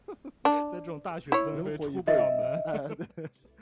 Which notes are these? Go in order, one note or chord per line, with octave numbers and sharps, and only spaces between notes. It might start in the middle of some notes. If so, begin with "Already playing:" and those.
D4
E4 C#5
D#5 E5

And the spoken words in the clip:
在这种大雪纷能飞出不了门，哎，对，